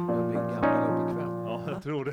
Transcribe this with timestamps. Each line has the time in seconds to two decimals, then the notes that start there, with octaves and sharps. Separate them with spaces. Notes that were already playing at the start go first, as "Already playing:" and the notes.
Already playing: F3
0.08 A#2
0.35 A#2
0.63 A#2 C#4 D#4
0.90 F3